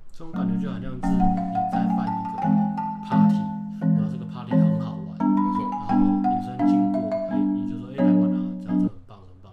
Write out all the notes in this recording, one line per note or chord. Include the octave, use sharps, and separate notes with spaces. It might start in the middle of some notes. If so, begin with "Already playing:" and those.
F#3 A3 C#4
F#3 A3 C#4 G5
F#5
F5
F#5
F#3 A3 C#4 G5
G#5
A5
A5
G5
E3 G#3 C4 G#5
A5
E3 G#3 C4 A5
E3 G#3 C4
E3 G#3 C4
G3 B3 D4 A#5
B5
B5
G#5
G3 B3 D4 G5
F#5
G3 B3 D4 F5
E5
E5
G3 B3 D4
F#3 B3 D4 C#5
F#3 B3 D4